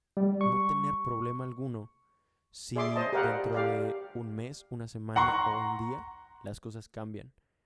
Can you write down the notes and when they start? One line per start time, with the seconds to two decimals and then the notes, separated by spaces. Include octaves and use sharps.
0.17 G3
0.41 C#6
2.76 G#4 D5 E5 C6 D6
2.96 C5 D#5 A5
3.13 G4 A#4 D5 F5 F#5
3.53 G4 D5 F5
5.16 F#5 A#5 C6 C#6